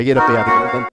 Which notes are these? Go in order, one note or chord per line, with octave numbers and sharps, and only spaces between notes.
B3 D#4 F#4 A#4
A#4
F5
A#3 C#4 F#4 F#5
F#5
F5